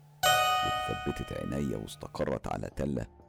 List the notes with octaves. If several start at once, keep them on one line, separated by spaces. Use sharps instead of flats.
D#5 F#5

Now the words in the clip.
واتثبتت عينيا واستقرت على تلة